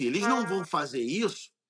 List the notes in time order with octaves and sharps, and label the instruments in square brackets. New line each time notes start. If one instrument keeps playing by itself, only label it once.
[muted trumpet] A#3